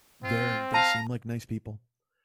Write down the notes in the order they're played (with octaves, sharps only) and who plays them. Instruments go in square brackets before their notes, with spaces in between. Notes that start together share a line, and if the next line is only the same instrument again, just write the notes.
[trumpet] C4 [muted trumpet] F4
[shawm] F5 [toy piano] A5 [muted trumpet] A#5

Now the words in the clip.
They're, they seem like nice people.